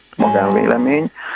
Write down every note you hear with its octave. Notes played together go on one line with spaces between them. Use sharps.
G#2 F#3 C5 G#5